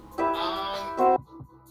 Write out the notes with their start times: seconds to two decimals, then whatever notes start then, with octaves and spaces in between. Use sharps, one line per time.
0.18 E4 G4 B4 E5
0.97 C4 F#4 C5 E5